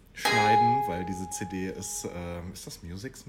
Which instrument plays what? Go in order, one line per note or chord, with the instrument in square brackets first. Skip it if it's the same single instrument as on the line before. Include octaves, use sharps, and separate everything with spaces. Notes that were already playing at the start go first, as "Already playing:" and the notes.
[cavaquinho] G#4 G#5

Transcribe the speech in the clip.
schneiden, weil diese CD ist, äh, ist das Music,